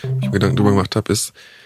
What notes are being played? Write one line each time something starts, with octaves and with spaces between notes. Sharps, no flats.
C3
G3
C3
C4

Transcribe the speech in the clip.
ich mir Gedanken drüber gemacht habe, ist,